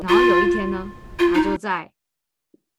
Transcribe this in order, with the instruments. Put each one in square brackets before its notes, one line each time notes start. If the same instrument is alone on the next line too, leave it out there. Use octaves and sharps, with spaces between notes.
[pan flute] F4
F4
D#4